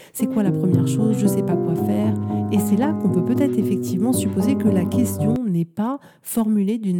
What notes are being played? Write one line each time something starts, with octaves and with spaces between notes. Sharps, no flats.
C4
D#3
C3
B3
G3
F4
G#2
G#2
G#2
G#3
G#3
B2
B2
B2
B2
G2
G#3
G2
G2
D3